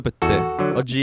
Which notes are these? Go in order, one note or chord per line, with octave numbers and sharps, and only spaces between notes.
E2 F#4 A4
D3 F#3